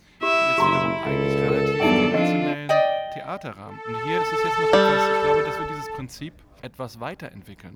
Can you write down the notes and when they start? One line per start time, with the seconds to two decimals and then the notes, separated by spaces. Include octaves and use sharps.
0.23 E4 G4 E5
0.58 F#1 G4 A#5 C6
1.06 C#2 A4
1.48 A#4
1.80 E2 G2 F#3 D#4 D5 E5 G5
2.14 F3 C4 D4 F4 D#5
2.69 D5 D#5 G5
3.65 A4
4.73 G3